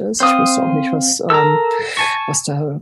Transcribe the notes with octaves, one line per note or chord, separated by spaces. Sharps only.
C4 C5 F5 D#6
A4 A#4 A#5 E6
G#5 A5 C#6